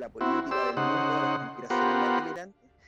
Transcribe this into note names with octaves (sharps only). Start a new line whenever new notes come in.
C4 E4 F#4
G4 C5 D5 E6
C#3 D#4 C5 F#5
B3 F4 G4 A#4 C5 F#5